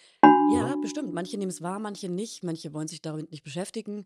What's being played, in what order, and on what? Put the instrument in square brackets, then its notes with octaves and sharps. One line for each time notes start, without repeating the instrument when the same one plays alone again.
[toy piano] D4 F#4 B5